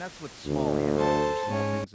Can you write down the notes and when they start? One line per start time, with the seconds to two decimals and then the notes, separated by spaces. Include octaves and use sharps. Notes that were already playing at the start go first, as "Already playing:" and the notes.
0.47 D2
0.96 A4 C5 A5
1.48 G#2 C#4